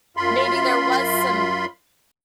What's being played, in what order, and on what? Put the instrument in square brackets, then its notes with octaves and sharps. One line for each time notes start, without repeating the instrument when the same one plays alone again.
[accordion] F#2 F4 B5 C6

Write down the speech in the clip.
maybe there was some